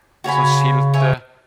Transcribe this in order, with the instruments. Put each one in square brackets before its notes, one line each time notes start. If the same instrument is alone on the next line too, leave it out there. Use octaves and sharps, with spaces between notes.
[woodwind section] C#3 [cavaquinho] F#4 C#5 G#5 B5
[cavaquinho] C#5 E5 G#5